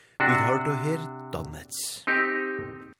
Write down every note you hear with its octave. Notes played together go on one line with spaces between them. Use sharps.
C3 D4 F#4
C4 D#4 G4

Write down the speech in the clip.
Vi tar då her Donetsk.